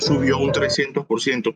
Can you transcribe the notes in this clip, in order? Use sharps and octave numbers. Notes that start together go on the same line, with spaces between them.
A4
E2 B2 A3 B4
C5
D5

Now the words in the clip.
subió un 300%.